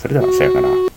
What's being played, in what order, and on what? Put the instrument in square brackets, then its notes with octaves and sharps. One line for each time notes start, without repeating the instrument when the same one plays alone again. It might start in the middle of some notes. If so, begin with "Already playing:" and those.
[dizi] F#4